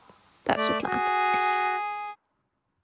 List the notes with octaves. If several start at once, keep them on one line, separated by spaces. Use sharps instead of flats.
A3 D5
F#4 G#4